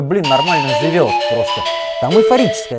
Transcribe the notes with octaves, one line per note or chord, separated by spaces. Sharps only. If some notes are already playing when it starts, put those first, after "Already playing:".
A#5
A5
D5
F4
G#5
D5
B5
E5
A4
E5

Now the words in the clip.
блин, нормально живет просто. Там эйфорическое